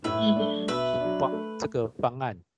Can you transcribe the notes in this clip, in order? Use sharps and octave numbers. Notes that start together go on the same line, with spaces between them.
A2 B4 E5
A3 D4
B2 B4 E5
F#3 D4
A3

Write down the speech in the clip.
可能光这个方案